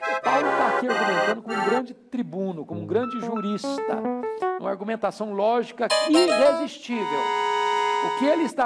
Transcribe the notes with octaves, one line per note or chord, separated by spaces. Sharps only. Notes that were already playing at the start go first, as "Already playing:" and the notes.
C5 E5 G#5
D3 C5 D5 E5 D#6
C#3 G#3 C#4 F4 G4 B4
G#2 F3 G4 C5 D#5 F#6
E2 G4 A4 F6
G#2
E6
A#3
E6
C#4
A4
A3
B3
A4
F#4
D5 D#5 G#5 A5 B5 C6
C5 E5 G5 A#5 C6
D#5 E5 G#5
E4
G#4 F#5 A#5 B5